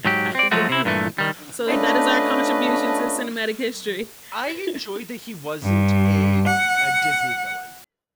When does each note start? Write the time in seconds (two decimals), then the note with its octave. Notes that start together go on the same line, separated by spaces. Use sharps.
0.05 G#2 F#3 G4
0.35 C4 D5
0.51 F3 F#3 G#3 A3 F#4
0.69 C3 E4
0.85 G2 A#2 E3 A3
1.18 D#3 G3
1.68 A3 C#4 D4 F4 B4 D#5
5.63 G2
6.47 F#5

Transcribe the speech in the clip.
I think of him. So that is our contribution to cinematic history. I enjoyed that he wasn't a a Disney villain.